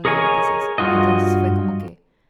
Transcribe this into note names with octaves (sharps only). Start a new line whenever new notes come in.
G#4 A#4 C#5 D#5 G#5
G2 F4 F#4 D#5